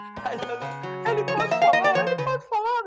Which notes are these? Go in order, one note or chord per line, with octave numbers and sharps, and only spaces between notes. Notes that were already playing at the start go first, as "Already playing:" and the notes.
Already playing: G#3
A#2
B3
C#3
F#3
C#3
F3 C#5
D#5
A#3 E5
F5
A#3 D#5
D5
F3 C#5
C5
C#3 B4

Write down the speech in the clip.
aí eu- ele pode falar, ele pode falar.